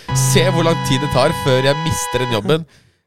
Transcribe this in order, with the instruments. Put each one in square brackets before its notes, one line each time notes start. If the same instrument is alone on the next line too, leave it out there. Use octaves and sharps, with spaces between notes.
[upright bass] C3 F#3 [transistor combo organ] B4 G#5 B5